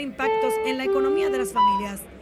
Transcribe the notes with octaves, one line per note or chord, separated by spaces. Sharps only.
A4
G4
B5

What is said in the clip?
impactos en la economía de las familias.